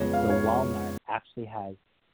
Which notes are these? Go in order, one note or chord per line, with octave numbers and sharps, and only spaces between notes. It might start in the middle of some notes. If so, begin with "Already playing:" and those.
Already playing: F2 C#3 G#3 B3 C#5
F5
C#5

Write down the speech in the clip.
the Walmart actually has